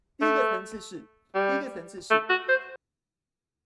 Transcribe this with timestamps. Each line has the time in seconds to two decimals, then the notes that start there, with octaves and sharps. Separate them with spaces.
0.21 A3
1.35 G3
2.10 A3
2.29 F#4
2.49 C5